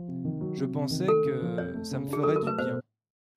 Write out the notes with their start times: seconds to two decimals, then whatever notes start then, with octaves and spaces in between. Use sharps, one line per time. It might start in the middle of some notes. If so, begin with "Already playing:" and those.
Already playing: F3
0.08 C3
0.25 D#3
0.41 F#3
0.57 C3
0.74 C3
0.91 D#3
1.08 A3 A4
1.24 C#3
1.41 F3
1.58 F2 C#5
1.74 A3
1.91 C#3
2.08 D4 G#4
2.23 F#3 A4
2.36 A#4
2.42 A3
2.47 B4
2.58 B2 C5